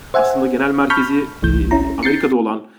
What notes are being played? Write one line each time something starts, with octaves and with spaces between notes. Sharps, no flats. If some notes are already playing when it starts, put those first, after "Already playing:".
C5 E5 F#5 G#5
A5 B5 C#6 F6 G6 B6
G1 C2 E3 G6
C#4 E4 A#5
G6 A6 C7 C#7